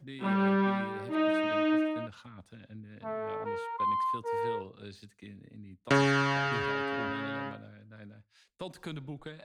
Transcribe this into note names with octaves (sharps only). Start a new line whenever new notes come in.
G3
D#4
A3
A#4
C6
A#4
C#3 C#5